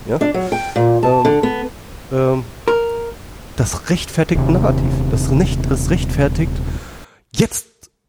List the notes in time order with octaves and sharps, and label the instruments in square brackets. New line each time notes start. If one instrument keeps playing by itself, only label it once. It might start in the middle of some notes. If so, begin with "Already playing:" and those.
[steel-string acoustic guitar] D4
F#3
G5
A#2
A5
D3
B3
[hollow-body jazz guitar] A#4
[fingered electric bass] D#1 C3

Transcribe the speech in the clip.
Ja. ja. Ähm, ähm, das rechtfertigt Narrativ. Das, nicht, das rechtfertigt, jetzt